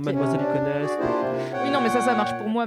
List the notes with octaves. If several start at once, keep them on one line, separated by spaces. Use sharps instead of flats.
C3 C#4
D4
F#4 G#4 D5
A#3 D4 E4 F4 G4 C5
C3
A#2 C#5 F#5 G5